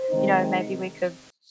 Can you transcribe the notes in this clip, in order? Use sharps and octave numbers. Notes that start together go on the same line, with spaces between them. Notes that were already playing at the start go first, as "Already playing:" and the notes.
Already playing: C5
C3 D#3 G#3 C4 D#4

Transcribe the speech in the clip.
you know, maybe we could